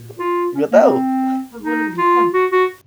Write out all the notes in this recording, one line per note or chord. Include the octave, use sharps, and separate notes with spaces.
F4
C#4
A#3
C4
D#4
F4
F#4
F#4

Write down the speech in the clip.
coba? Gak tahu. bukan di depan